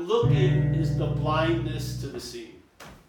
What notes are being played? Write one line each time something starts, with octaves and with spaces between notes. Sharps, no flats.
B1 B2 D3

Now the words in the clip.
looking is the blindness to the seeing.